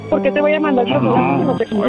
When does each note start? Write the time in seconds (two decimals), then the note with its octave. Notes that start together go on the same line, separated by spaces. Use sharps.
0.12 G3
0.38 G3
0.63 G3
0.90 C3
1.16 F3
1.42 F3